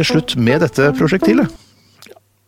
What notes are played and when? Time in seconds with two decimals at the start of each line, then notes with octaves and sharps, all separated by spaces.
0.10 B3
0.49 A4
0.83 C4
1.22 E4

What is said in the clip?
til slutt med dette prosjektilet?